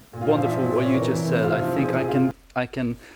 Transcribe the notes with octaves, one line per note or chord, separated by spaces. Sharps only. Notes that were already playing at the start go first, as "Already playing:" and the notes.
A#2
F4
F3
F5
F3 E5
A#2
C3 C#5
E3 A#4
E3 E4
C3
C3 F4
F3
F3 G#4
C3 G#4
C3 F4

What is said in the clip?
wonderful what you just said. I think I can, I can